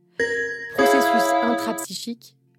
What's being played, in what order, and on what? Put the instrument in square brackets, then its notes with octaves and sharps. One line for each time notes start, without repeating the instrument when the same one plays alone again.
[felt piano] A#4 [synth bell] G#6 A#6
[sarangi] E4 [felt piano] G#4 [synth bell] C#5 D#6 G#6 [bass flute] F5